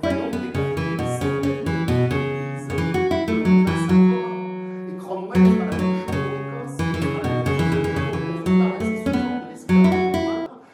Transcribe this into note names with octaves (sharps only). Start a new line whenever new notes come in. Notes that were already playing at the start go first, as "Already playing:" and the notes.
E4
C#4
B3
C#3
E3
B2
C#3
C#3
E3
B2
C#3
C#3
E3
F#4
E4
A3
F#3
E3
F#3
F#3
A3
E3
F#3
B2
C#3
E3
E3
C#3
B2
C#3
E3
C#3
E3
C#3
E3
F#3
A3
C#4
B3
F#3
E4
F#4
E4